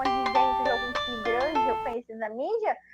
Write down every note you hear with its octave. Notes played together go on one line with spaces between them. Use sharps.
G4 C6
C6
G4 A5
D5
D5 D6
F4
C6
A4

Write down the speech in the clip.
advento de algum time grande, reconhecido na mídia,